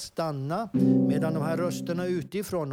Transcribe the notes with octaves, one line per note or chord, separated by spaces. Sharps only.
C3 F#3 G3 B3 C4